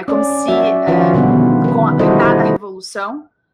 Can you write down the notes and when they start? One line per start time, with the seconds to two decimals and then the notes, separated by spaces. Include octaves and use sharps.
0.08 C#4 D5
0.48 F#3 F#4 D5 E5
0.87 D#3 F3 C#4 F4 F#4 B4
1.13 B2 D3 D#3 G3 B3
1.64 D#3 B4
1.99 G3 E4 F#4 A4 C5 D#5